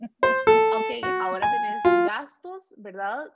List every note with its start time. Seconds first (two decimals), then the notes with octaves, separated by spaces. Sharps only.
0.23 C5
0.47 A4
1.03 F#4
1.42 G#5
1.85 F4